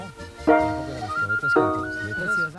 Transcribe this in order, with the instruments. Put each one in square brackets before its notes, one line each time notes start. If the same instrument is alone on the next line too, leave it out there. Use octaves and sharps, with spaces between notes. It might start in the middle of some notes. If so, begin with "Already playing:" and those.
[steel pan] D#4 A#4 F5
[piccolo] F#5
D#6
F6
F6
F6
[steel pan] D#4 F#4 A#4 [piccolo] D#6
[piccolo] F#6
F#6
F6